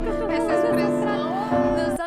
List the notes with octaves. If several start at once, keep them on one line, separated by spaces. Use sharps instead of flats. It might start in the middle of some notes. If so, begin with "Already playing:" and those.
Already playing: E1 E2 D3 F3 E4
D4
E4
D4 F4
E1 E2 D3 F3
G1 F2 C3 D4 F4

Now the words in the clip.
que eu tô Essa falando expressão. frase. Não, só